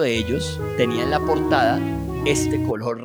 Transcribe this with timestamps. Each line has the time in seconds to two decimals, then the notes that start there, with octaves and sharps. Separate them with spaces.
0.15 E2 B4
0.38 D#3
0.59 G#2 G#4
0.82 E3 F#4
0.94 E4
1.04 D#2 F#4
1.22 D#4
1.26 D#3 E4
1.43 F#4
1.49 G#2 E4
1.63 C#4
1.71 E3
1.78 C#4
1.93 C#2
2.08 F#4
2.15 B2
2.23 D#4
2.37 F#2 D#4